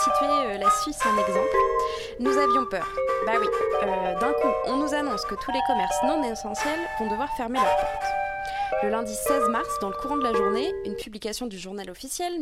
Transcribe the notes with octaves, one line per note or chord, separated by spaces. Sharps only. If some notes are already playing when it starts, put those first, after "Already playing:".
Already playing: D#5 G5 D6
D5 F#5
D#6
C6
C5 D#5
A4 C5
G4 A#4
G4 D6
D6
C5
A#4 D6
A4
G4 D#6
G4 A#4
D6
A4 C5
D5 F#5 D6
D5 F#5 A#5
D5 F#5
D6
A#4 D5
C5 D#5 C6
C6
D6
D#6
D6
C6
F#5 A#5
G5
F#5
G5
D5 F#5
D#5 G5
A5
G5 C6
D5 F#5 A#5
G5
A5
G5
C5 D#5
A#4 D5 D6
D#6
D6
D6
G4 A#4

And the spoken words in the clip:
situer euh, la Suisse en exemple, nous avions peur. Bah oui, euh, d'un coup, on nous annonce que tous les commerces non essentiels vont devoir fermer leurs portes. Le lundi 16 mars, dans le courant de la journée, une publication du journal officiel